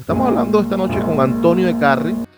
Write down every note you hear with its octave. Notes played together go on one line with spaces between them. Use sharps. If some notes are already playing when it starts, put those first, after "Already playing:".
A#1 A#2 G#3
A#1 A#2 G#3